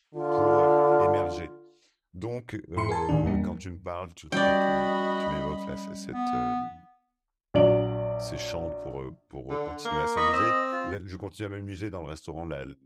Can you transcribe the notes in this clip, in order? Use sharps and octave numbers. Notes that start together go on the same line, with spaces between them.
D3 F4
G#2 E4 B5 C6 C#7
G#4 A#4 G#5 A5
D2 A2 D#3 D4
E2 G2 G3 A#3
F3 G3 C#4 F#4 D5 D#5 G5 B5
B3
A#1 F#3 D5 D7 F#7
D3
A#3
D#5 B5 C#6
C4 D#5
F4